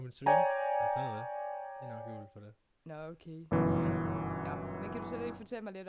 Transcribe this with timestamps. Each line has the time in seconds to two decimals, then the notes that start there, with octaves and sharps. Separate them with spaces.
0.26 C#5 D5 G5 G#5 A#5
3.51 G1 F#2 B2 E3